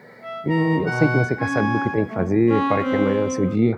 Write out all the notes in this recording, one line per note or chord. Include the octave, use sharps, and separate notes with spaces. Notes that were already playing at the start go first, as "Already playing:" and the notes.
E5
D#3 A#5
B2 F#5
C#4 G#5
A3
C#4
C4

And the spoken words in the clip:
E eu sei que você quer saber o que tem que fazer para que amanhã seu dia